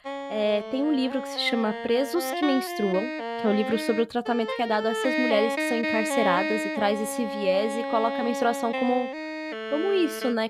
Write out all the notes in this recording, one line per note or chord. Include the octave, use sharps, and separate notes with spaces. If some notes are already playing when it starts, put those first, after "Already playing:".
C#4
A3
A#3
C#4
C4
A#3
A#3
C4
F4
F#4
F4
D#4
A#3
C4
D#4
A4
C5
A#4
A4
D#4
C#4
D#4
D#4
C#4
D#4
C#4
C4
D#4
A3
A3